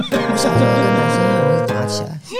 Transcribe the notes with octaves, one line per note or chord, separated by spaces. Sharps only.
D#2 C3 G#3 A#3 C5
A#2 B4 C5
G#2 G#3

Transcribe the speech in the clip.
我小时候跟男生很容易打起来。